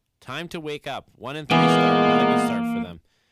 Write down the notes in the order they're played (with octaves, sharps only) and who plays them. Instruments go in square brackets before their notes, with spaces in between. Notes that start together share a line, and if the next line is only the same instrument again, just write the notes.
[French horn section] A#2 G#3 [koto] E3 [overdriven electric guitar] A#3 [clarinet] B3